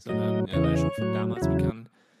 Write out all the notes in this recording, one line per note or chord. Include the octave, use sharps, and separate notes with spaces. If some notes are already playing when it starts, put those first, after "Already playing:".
A2 F#3 D#5
E2 C#3 E3 C#5
D#5
C#5
A2 F#3
F#4
E2 C#3 F#3 E4